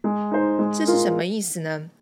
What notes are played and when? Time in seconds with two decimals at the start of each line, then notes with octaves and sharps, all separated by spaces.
0.04 G#3
0.31 D#4 C5
0.59 G#3
0.87 F4 A#4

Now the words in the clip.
这是什么意思呢？